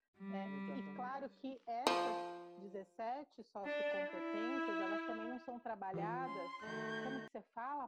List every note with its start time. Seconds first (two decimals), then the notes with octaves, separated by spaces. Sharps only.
0.18 G3
1.87 F3
3.65 D4
4.10 E4
5.94 E3 F3
6.25 C#4 C6
6.62 D#3 A3 F#4 G6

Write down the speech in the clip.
Né? E claro que essas 17 sociocompetências, elas também não são trabalhadas, como que você fala,